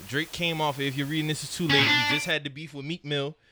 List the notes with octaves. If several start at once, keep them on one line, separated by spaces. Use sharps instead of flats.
C#4
A#2
D4